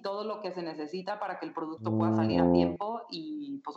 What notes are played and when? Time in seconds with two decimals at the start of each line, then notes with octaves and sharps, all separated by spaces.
1.80 A2
2.29 F2